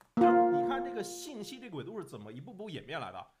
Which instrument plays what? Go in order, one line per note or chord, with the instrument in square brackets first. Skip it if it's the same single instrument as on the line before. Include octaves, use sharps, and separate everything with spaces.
[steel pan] A#3 F4